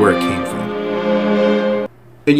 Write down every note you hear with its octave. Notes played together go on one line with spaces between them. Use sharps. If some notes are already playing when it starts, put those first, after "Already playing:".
Already playing: F3 C4
D5
F3 G#3 D4
C5
C5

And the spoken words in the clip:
where it came from? And